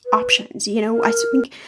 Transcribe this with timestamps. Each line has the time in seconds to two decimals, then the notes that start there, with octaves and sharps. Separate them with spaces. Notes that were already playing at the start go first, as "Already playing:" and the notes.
0.06 B4
0.92 A#4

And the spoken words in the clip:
options. You know, I think,